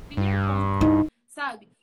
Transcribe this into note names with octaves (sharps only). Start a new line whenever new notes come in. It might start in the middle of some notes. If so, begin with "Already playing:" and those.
G2
D#4 E4